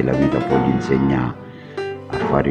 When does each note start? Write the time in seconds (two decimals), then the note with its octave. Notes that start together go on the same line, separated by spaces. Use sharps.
0.13 D4
0.22 D#4
0.32 E4
0.40 F4
0.50 G#2 F3 A#3 F#4
1.77 G4
2.13 G4
2.20 A#2 F#3 A3 G#4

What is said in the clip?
la vita poi gli insegna a fare